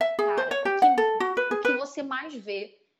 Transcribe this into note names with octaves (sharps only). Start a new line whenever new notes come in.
E5
G#4
C5
C#5
G4
F#5
A4
F#4
B4
G#4
B4